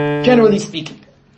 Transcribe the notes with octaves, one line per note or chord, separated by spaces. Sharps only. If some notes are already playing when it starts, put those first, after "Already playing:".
Already playing: D3